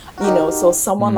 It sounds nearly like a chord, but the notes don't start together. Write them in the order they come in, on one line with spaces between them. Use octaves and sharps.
F#4 A#4 G4 D#4